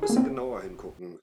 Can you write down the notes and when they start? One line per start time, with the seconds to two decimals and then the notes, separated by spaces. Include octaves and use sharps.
0.03 G#4
0.10 A#3
0.17 C4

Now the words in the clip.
bisschen genauer hingucken.